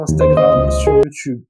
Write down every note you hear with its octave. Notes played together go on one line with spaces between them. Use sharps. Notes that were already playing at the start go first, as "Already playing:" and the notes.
D#2
C5
D#5
C#2
G#4